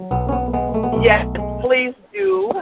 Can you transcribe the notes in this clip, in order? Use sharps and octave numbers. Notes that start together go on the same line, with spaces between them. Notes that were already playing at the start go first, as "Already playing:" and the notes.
Already playing: F#3
B1 B3
C#4
B3
G#3 B3
A3
B3
B1 A3
G#3